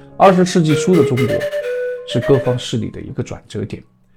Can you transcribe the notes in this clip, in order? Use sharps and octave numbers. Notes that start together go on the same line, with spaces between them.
F#4
A#4
G#4
G#4
D5
D5
D5
B4
D5
D#5
D5
B4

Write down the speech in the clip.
二十世纪初的中国是各方势力的一个转折点。